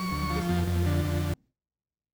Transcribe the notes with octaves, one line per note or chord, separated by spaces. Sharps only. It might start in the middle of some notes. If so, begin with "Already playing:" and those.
Already playing: C#6
D2
F3
F2
F2
D3
F2